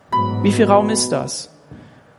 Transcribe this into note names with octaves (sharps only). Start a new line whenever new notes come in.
A1 G#2 B2 F#3 B5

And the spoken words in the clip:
Wie viel Raum ist das?